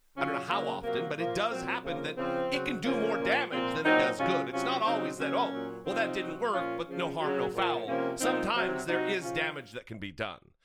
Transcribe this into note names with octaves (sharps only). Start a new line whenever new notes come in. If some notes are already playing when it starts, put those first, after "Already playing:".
C#3 F#3 C#4 F4
C#3 F#3 A#3
C3 F#3 A#3
A#2 F3 A#3
A#2 F#3 C4
C#3 F3 A#3
C#3 F3 C4
C#3 F#3
C#3 F3 A#3 C#4
A#2 F3
A#2 F3 C4
A#2 F#3 C4 D#4
C#3 F#3 C#4 F4
C3 F#3 C#4 F4
C#3 F#3 C4 D#4
C#3 F#3 A#3 C#4
A#2 F#3
C3 F3 C4 D#4
C3 F#3
A#2 F3 C#4 F4
C#3 F3
C#3 F#3
A#2 F3
C3 F3 A#3 C#4
A#2 F3 C4 D#4
C3 F#3
C3 F#3 D#4 F#4
C#3 F3 C#4 F4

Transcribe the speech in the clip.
I don't know how often, but it does happen that it can do more damage than it does good. It's not always that, oh, well, that didn't work, but no harm, no foul. Sometimes there is damage that can be done.